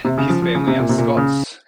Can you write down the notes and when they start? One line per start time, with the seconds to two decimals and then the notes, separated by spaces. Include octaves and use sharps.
0.05 C3
0.18 C#3
0.29 F3
0.42 F3
0.55 C#3
0.68 C3
0.80 A#2
0.89 C3
0.98 A#2
1.17 C#3